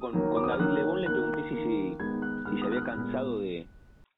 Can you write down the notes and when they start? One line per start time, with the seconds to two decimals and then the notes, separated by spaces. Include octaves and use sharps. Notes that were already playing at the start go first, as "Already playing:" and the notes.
Already playing: D#6
0.13 D#3 F#3 A#3
0.37 D6
0.44 D#6
0.52 F6
0.59 D#3 F#3 A#3 F#6
1.06 D#3 A#3 F#6
1.52 A#3
1.58 D#3
2.00 D#3 G#3 B3 G#6
2.22 F#6
2.45 D#3 G#3 B3 F6
2.62 D#6
2.72 F#6
2.77 F6
2.92 A#2 G#3 B3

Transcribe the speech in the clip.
con, con David Lebón le pregunté si, si, si se había cansado de,